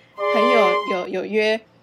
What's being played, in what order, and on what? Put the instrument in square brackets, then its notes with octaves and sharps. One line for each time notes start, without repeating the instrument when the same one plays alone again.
[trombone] G#4 [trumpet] D5 [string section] C6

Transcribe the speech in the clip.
朋友有有约，